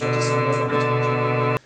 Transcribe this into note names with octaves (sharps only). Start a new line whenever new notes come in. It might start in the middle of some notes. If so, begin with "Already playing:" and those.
Already playing: B2 D3
B2 D3